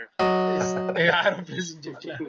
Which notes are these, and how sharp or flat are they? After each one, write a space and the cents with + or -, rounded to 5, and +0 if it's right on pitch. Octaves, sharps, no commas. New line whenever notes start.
F#3 +0 D#5 +0